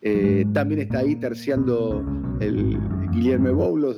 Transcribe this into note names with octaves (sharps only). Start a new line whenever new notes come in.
F#3
G#2 G#3
A#2 A#3
B2 B3
C#2 C#3
C#2 C#3
B1 B2
A#1 A#2
G#1 G#2
G#1 G#2
F2
F#2
F2
G#2
F#2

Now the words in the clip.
también está ahí terciando el Guillermo Boulos